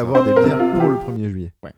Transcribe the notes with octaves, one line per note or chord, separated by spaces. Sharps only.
C4 C5
A#4
C3
F4
F3
G4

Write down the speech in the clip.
avoir des Mhm. bières pour le 1er juillet.